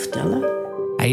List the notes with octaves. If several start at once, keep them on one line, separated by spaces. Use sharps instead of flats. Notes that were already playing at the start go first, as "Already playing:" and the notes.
E4 A4 C#5
E4 A4 C#5 D5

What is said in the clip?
vertellen. Hij